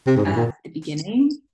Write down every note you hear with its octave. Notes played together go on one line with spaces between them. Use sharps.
C3
G#2
G2
A#2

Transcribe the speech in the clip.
at the beginning